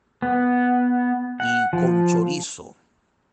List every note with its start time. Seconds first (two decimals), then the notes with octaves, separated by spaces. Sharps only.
0.22 B3
1.40 F#5
1.73 F3